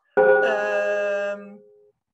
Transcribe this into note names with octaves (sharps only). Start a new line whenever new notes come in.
G#4 C5 G5